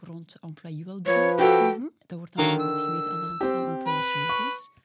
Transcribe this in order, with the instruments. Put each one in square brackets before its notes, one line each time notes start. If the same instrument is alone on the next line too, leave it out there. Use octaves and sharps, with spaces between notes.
[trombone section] F3 B4 [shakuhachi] C#5
[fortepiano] F#4 A4 [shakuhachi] G5
[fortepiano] D3 D#3 [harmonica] F#3 A#4 F5
[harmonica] E6
[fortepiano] C4 G4
[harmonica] B4
[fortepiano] C#6